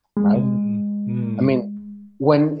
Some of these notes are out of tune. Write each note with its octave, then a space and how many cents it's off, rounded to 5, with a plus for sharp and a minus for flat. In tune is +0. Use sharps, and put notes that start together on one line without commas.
G#3 -20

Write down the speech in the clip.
right? Mm-hmm. I mean, when